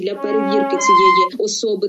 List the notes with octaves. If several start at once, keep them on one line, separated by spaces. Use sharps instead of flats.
C#4
C6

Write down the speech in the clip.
для перевірки цієї особи.